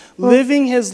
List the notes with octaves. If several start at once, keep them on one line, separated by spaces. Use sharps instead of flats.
B3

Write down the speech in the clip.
living his